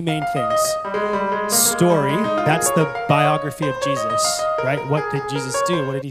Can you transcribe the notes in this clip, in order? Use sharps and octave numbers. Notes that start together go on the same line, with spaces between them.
F5
F5
D#5
D#5
D#5
G3
G#3
G3
G#3
A#3
A#3
G#3
G3
G#3
D#4
F4
A#4
G#4
C#5
A#4
F5
D#5
C#5
C5
C#5
D#5
D#5
F5
D#5
A#4
A#4
G#4
G#4
A#4
C#5
C5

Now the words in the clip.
main things story that's the biography of jesus right what did jesus do what did he